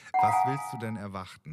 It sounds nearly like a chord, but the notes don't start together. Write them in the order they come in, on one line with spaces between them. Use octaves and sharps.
F#5 A#5 D#6 F5 G#5